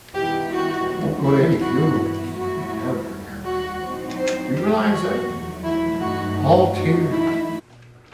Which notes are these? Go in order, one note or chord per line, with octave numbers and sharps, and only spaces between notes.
D#3 G3 B3 E4 G4
F#4
D#2 D#3 F#3 A3
E4
G2 E3 B3 E4 F#4
F#2 F#3 A3 E4 F#4
D#2 D#3 G3
F#4
A2 F#3 C4 D#4
C5
F#2 E3 G3 G4
F#4
E2 D#3 F#3 A3
E4
G2 F#3 A3 D#4 F#4
F#2 E3 A3 D#4 F#4
E4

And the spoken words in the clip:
Won't go to any funerals in heaven. Do you realize that? All tears